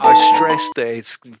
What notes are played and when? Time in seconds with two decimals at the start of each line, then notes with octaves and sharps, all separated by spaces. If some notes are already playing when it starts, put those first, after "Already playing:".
0.04 D#4 G#4 B4 A5
0.19 A5
0.34 A#5
0.50 B5